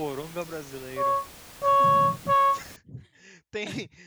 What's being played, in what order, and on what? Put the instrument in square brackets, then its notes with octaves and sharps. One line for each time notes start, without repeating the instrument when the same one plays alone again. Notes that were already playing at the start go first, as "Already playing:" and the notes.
[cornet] C#5
C#5
C#5